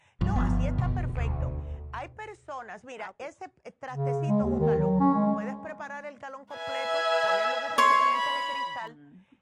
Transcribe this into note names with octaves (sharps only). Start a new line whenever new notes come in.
B1 G2 F3
G1 F3 B3
E1 B2
D2
C#3
G#3
D#2
D#3
F#3
C#4
G#3
B4 E5 G#5
C#5 C6
B5